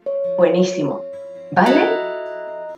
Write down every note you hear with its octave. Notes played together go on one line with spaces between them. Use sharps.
C#5
E4 F#4 A4 D#5 A#5 F#6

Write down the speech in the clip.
Buenísimo. ¿Vale?